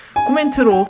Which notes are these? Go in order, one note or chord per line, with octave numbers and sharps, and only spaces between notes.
G#5
G5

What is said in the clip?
코멘트로